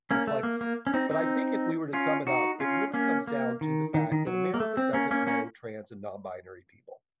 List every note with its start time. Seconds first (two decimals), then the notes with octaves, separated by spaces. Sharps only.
0.11 A#3 C#4
0.27 A3
0.43 A#3
0.61 A#3
0.87 C#4
0.94 C4 D#4
1.11 C4 D#4
1.93 C#4 F4
2.27 D#4 F#4
2.60 C#4 F4
2.94 A#3 C#4
3.27 A#3
3.61 D#3
3.94 D#3
4.12 D#3
4.27 F#3
4.54 A#3
4.60 A3
4.77 C4
4.93 A#3 C#4
5.11 A#3 C#4
5.27 A#3 C#4